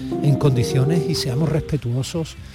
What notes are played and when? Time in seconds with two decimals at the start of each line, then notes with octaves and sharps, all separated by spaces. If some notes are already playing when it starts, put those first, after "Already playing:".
Already playing: C3
0.11 F#3 F4
0.19 E4
0.26 D#4
0.41 D#3 G#4
0.55 A#4
0.70 F2 F#4
0.85 G4
0.99 B2
1.29 A#3